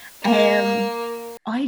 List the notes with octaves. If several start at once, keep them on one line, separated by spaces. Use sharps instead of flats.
A#3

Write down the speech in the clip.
Um, I